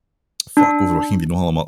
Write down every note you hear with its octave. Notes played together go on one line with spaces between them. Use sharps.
D4